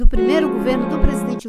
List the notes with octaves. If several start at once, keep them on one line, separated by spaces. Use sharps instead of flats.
F3 G#3 C#4 F#4